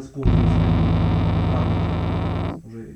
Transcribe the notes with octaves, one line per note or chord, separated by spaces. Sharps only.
G#1 E2